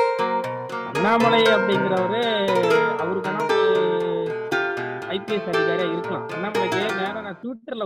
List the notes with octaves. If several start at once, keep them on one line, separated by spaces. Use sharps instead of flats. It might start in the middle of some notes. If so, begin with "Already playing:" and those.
Already playing: A#4 C5
F#3 A#3
B2
F#3 A#3
E2 G#4 A#4
C3 D#3 A4 B4
E2 A#4 C5
C3 D#3
A#2
G3 A#3
A#2 B4
A#4
A4
G3 A#3 G#4 A#4
G#2
D#3 G#3
A#4
G#2 G4 A4
D#3 G#3
E2
B2 G#3
E2 F4 G4
B2 G#3
A2
F3 A3
A2 G4 A4
F3 A3
A#2
F3 G#3
A#2 G#4 A#4
E4 F#4
F3 G#3
F4 G4
F2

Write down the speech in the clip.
அண்ணாமலை அப்படிங்கிறவரு அவருக்கான ஒரு ஐபிஎஸ் அதிகாரியா இருக்கலாம். அண்ணாமலைக்கு நேரா நான் ட்விட்டர்ல